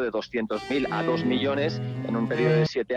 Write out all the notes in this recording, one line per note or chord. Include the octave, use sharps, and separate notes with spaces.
G4
E3
G#2
B2
C3
D#3